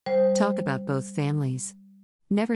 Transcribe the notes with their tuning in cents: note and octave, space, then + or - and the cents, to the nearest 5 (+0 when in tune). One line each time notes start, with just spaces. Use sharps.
G3 +0 C5 +0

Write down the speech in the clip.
Talk about both families. Never